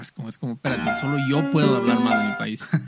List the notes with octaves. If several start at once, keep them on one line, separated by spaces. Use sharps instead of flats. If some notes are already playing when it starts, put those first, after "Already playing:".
D#2
F5
C#4
G3
B3
F5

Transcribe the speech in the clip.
es como, es como, espérate, solo yo puedo hablar mal de mi país.